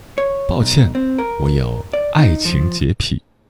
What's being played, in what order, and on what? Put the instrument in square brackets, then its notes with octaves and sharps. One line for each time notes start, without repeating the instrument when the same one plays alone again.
[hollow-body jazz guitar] C#5
B1
C4
A#4
D5
D#4
F3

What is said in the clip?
《抱歉，我有爱情洁癖》，